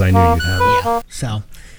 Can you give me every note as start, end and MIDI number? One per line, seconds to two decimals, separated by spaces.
0.14 0.33 58
0.40 0.60 90
0.60 0.79 71
0.85 0.98 58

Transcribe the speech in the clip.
I knew you'd have it. Yeah. So